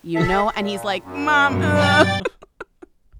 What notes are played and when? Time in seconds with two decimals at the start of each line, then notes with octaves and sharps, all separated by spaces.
0.15 A4 E5
0.56 A#2
1.03 F#2
1.47 G2 B2 F#3
1.77 D5 G5 A6